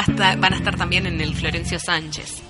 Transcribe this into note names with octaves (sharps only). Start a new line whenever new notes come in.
C#3 A3 C#4
C2 F2 A2 E3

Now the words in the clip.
a estar- van a estar también en el Florencio Sánchez,